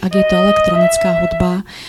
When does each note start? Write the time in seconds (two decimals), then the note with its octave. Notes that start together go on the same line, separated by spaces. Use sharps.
0.12 D#5
0.75 E5